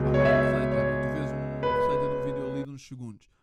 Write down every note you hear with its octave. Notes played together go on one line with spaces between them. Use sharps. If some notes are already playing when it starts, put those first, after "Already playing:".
Already playing: C#2 B2 F#3
C#5
E5
C#5
B4